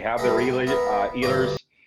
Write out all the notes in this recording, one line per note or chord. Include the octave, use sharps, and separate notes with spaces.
G3 G#3 A4 B4 D#5 E5
C5 F#5
B3 A#4 E5 C6
D2 G2 C5 D5 A#5 D6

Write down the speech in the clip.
have their uh, Ehlers